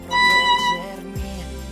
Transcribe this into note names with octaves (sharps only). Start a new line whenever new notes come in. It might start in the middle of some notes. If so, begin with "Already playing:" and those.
B5